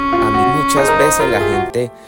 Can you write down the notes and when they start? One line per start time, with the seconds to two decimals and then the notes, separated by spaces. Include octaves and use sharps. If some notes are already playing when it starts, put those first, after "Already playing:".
Already playing: C#4
0.13 F4
0.34 F#4
0.77 D#4 G#4
0.88 A#4
0.99 C5
1.20 F4 A#4
1.31 A#4
1.40 G#4
1.52 F#4